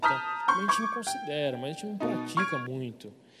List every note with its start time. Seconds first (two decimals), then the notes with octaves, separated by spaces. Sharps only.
0.02 A5 A#5 D#6 F6 G6 B6
0.48 C6 C#6 G6
0.68 C#6 D6 G#6
1.07 G5
2.00 B2 D#4
2.37 C#6 F6 G#6 D7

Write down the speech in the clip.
tal, mas a gente não considera, mas a gente não pratica muito.